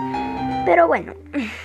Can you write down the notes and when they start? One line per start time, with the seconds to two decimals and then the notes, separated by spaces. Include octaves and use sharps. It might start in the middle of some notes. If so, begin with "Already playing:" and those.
Already playing: C3 A#5
0.14 C2 G#5
0.36 C3 G5
0.51 G5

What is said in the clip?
Pero bueno,